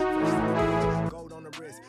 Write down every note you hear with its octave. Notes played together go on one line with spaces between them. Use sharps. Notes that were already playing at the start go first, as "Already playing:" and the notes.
Already playing: D#4 F#4
A2 E3
E4 G#4